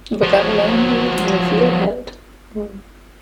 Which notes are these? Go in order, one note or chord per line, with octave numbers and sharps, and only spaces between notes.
F3 F#3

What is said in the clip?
Hvor gammel er han, Milo? han er fire og et halvt, Mm.